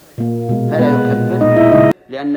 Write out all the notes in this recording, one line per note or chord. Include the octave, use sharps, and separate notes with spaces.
A#2 A#3
B2 G#3
B2 G#3 B3 B4
A#2 G#3
A#2 G#3 D#4 D#5
E4 E5
C#3 G#3 D#4 D#5